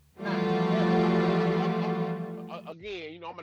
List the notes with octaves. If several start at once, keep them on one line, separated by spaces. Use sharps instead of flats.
E3 F3 G3 A3 F4 F#4